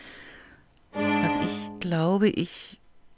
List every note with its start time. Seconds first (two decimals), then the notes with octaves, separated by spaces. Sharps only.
0.95 G#2 G#3 D4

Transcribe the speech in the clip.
Was ich glaube, ich